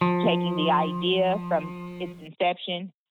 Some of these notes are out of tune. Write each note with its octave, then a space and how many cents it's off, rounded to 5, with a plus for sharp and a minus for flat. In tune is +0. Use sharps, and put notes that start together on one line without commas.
F3 +20